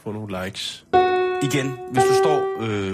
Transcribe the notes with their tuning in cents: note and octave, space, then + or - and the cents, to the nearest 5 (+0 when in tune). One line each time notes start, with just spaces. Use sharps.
F#4 -15
G4 -25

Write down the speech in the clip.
få nogle likes. igen, hvis du står øh,